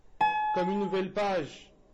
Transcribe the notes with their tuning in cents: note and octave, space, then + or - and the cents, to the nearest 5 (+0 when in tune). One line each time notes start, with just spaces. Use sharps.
G#5 +45